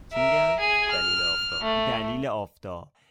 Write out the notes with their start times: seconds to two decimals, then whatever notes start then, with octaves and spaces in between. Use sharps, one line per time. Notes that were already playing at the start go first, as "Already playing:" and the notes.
0.13 A#4 E5
0.59 G#4 G#5
0.91 F6
1.61 A3